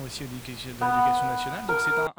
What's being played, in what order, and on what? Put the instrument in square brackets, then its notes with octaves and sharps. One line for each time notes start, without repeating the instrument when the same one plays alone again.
[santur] B3
A#4